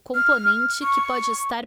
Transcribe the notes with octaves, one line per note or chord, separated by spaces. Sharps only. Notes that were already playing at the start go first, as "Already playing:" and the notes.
F6
C#6